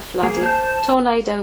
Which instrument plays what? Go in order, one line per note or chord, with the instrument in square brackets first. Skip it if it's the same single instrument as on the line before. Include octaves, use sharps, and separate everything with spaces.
[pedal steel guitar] A#3 G#4
[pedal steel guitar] C5 G6 [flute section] A5